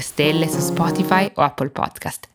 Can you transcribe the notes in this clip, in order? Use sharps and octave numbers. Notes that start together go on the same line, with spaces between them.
D#3 F#3
C#3 F3
D#3 F#3
G#3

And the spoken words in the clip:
stelle su Spotify o Apple Podcast.